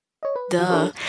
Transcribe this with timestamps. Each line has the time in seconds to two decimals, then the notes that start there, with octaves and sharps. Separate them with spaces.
0.23 C#5 D#5
0.36 B4
0.58 E3 F#4
0.70 D4 D#4 G4 A4 A#4 C#5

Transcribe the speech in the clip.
Duh.